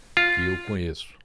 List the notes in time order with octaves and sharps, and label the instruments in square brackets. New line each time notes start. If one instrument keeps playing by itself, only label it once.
[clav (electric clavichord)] F4